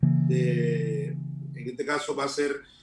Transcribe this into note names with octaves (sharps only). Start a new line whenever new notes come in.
C#3 E3 A#3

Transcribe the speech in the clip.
en este caso va a ser